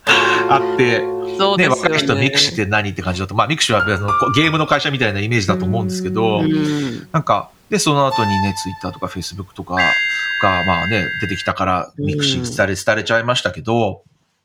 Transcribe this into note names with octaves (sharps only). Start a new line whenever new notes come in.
A2 F4 F#4
F6
D6
D#7
F#3
A5
G6 G#6 B6 C7 F7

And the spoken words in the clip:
あって、ね、そうですよね。若い人ミクシーって何って感じだと、まあミクシーは別のゲームの会社みたいなイメージだと思うんですけど、うんなんか、で、その後にね、ツイッターとかフェイスブックとかが、まあね、出てきたから、ミクシー廃れ、廃れちゃいましたけど、